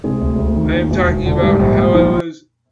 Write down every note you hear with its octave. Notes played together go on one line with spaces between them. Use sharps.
C3 G#3 G#4
D2
D2
D#3
D#2
E1
E1
D3
G#2 G3 G4
A#1
A#1
F3